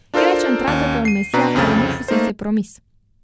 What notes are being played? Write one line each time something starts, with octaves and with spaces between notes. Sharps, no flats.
D4 F4 A4 A#4 C5 D5
D#2 C#4
C7 D#7
B2 D4 B4 A#5
C2 F2 C#3 C4 A6
A3 A#3 D#4 A#4 C5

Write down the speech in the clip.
era centrată pe un Mesia care nu fusese promis.